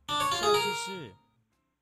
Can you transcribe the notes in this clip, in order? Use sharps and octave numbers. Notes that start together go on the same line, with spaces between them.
D4
C#5
F4
G#4
A#4